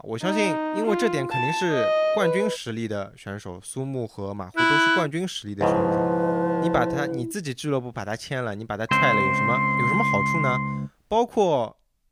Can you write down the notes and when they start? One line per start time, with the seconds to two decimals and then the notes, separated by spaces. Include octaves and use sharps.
0.22 D#4
0.86 F4
1.31 A5
1.71 D#5
2.20 B4
4.57 E4 F#6
5.61 C#2 G#2 B2 F3 E4 B4
8.91 C#2 C4 C5 C6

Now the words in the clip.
我相信，因为这点肯定是冠军实力的选手，苏木和马虎都是冠军实力的选手。你把他你自己俱乐部把他签了，你把他踹了，有什么有什么好处呢？包括。